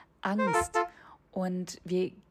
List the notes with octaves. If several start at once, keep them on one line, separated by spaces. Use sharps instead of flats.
C5
A#4
F4 A4
F4 A4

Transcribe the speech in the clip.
Angst. Und wir